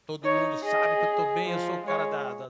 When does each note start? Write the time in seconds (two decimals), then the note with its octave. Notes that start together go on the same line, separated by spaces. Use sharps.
0.25 D#4 C#5
0.65 G#4 D#5
1.47 F3
1.87 G#3 C#5